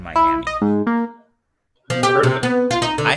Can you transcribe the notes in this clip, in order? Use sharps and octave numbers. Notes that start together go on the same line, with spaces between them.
E4
D#5
G#2
A#3
F3
G4
C3
B3
F4
D#4
D3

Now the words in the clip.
Miami? I've never heard of it. I